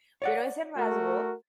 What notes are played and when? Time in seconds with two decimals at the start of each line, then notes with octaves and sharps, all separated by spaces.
0.22 C#5 D5 F#5
0.76 A3 F#4 A#4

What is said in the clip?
pero ese rasgo